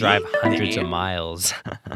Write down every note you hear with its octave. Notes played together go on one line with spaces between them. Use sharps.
A4
D5
B3 E4 E5
F#4